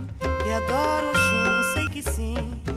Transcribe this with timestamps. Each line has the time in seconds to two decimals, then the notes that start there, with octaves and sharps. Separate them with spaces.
0.21 C5
1.15 F6 E7